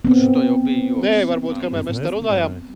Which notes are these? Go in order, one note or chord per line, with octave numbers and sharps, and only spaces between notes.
B3 C4